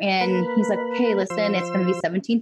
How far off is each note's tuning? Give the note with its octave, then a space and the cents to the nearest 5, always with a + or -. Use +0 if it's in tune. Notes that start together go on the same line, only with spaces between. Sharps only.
A#3 +0 B4 +0
F3 +0 C5 +0 E6 +30